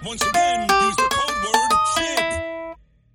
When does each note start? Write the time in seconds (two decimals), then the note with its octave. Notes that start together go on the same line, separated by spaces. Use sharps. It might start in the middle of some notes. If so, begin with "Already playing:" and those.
0.21 D5
0.34 F4
0.69 G4
0.98 C5
1.11 C#5
1.28 D5
1.54 A5
1.70 D#5
1.96 E4
2.17 E4